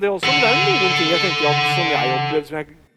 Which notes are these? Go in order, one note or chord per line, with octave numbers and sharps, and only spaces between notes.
A4 F#5